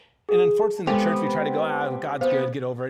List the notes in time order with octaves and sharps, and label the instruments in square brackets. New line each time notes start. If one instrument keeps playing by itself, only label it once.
[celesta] G#4
[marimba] G#3 A4 F5 [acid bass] B3 [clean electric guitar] C4 G4 [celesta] F7
[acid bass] B3 [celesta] C5 [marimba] F5